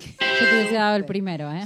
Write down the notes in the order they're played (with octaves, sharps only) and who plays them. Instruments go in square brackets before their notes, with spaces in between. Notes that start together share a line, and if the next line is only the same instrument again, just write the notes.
[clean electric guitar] E4 G4 [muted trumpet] C5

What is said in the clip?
Yo te hubiese dado el primero, ¿eh?